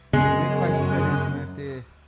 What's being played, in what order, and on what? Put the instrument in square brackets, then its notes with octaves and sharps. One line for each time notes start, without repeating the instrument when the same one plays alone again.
[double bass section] F#2 [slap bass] C#3 B3 [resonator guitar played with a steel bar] G#3